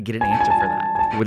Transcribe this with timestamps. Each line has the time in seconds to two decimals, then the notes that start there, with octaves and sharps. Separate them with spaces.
0.21 G#5
0.31 A5
0.41 G#5
0.50 A5
0.60 G#5
0.95 G#5
0.99 A5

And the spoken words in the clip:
get an answer for that. Well,